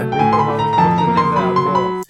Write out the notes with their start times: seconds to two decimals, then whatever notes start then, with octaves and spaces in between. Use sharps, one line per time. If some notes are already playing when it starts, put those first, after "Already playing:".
Already playing: F#3 A3
0.12 G5
0.19 A2 G#5
0.33 C6
0.39 B5
0.48 A3
0.59 A#5
0.73 A#5
0.78 F2 A5
0.98 A#5
1.07 A#3
1.17 C6
1.36 F#3 B5
1.56 C6
1.66 F#3
1.75 B5